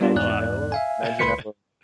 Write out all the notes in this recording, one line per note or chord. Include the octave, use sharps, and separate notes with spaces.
G3 B3 D4 F4 G4
E2 G#2 D5 F#6
E5 F5 G#5
C#2 B4 B5 C6 B6 C#7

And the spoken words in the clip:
Manganiello. Manganiello.